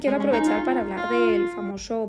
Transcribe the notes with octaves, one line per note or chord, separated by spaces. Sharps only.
G#3
C#4
D#4
F4
F4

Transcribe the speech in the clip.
quiero aprovechar para hablar del famoso